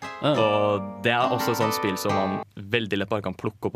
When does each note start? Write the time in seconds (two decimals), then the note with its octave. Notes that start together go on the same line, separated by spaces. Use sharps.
0.02 G#4 C5 E5 G#5
0.34 A#3 D5
1.20 C4 D4 F#4
1.39 A4 A#4 C5 B5
1.60 A4 B4 D5 D#5 A5
2.09 G#3 A3 G4